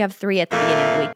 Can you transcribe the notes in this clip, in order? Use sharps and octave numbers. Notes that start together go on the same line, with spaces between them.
F2 A#2 A3 D5 E5 F5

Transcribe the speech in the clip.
have three at the beginning of the week.